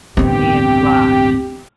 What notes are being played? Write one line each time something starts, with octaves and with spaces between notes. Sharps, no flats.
A1 D2 G2 B3 C4 G4